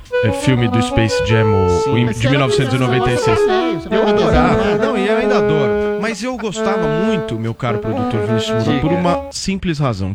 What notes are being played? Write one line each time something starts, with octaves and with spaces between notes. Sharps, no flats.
B4
C#4
D4
B3
B3
C#4
B4
A4
G#4
F#4
B4
A4
G#4
F#4
E4
A3
G#3
A3
B3
A3
G#3
A3
B3
A3
G#3
A3
G#3
A3
C#4
B3
G#3
A3
A3
B3
C#4
C#4